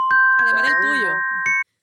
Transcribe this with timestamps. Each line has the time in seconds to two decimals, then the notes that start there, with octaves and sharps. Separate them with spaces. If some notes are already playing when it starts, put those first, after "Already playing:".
Already playing: C6
0.11 G6
0.39 G#6
0.67 A#6
1.46 C#7